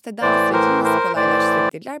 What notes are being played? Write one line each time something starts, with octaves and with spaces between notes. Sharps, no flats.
A2 E3 C5 D5
A#4 C5
A#4 C5
A2 E3 C5 D5